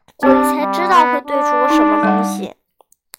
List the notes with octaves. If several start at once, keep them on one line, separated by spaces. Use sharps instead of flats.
C4 D4 G4
G3
B3
D4
D#4
G3 F#5